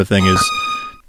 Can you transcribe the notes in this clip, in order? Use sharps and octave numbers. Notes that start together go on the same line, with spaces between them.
D#6